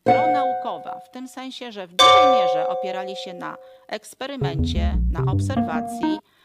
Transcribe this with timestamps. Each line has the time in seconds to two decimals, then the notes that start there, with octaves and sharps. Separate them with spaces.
0.06 C5 F#5
1.99 C5 C#5 F#5 C6 D6
4.41 C#3
4.59 E2
4.76 C#2
4.94 A#1
5.18 C3
5.33 G2
5.57 A#3
5.75 A#3
6.03 D#4